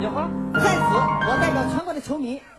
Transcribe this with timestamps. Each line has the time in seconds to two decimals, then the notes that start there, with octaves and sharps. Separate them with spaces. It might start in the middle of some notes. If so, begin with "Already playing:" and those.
Already playing: G#1 G2 G3 C4
0.55 G1 G2 D#3 G#3 F6
0.68 C#6
0.81 A#5
0.95 C6
1.08 C#6
1.21 G6
1.35 F1 F2 C3 D#3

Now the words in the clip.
哟呵，在此，我代表全国的球迷